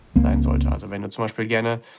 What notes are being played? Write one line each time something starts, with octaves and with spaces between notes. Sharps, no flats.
C#2 A#3 C4